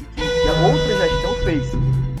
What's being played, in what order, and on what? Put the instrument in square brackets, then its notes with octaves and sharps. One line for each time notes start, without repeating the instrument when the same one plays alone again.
[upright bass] E3 [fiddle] B4
[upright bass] D3
D#3
D3
C#3
C3
C3